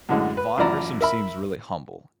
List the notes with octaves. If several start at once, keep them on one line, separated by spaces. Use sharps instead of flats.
F#2 A2 D3 G#3
B4
A1 F#2 F3 E4 D5 A#5
A#4 E5 B5